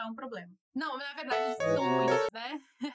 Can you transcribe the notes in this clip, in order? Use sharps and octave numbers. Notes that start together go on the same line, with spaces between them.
A4 E5 F#5
G#2 E3 C#5 D#5
C3 F#4 A#5
A4 A#4 C#5